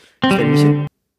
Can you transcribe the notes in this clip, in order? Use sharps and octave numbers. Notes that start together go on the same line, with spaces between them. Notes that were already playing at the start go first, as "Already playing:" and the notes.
C4
G3
D3